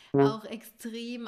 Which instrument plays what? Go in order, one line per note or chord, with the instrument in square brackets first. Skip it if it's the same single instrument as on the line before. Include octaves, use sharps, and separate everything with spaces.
[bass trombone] C#3